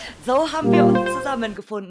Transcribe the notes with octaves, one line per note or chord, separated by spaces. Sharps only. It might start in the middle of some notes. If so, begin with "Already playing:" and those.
A#2 G3 A#3 G4
F4
C5
C5